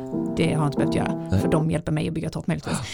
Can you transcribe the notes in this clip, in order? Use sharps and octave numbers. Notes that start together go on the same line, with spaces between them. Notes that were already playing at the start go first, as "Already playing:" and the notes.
Already playing: C3
E3 A#3 E4
C3
E3 A#3 E4
E3
A3 C4 E4 G4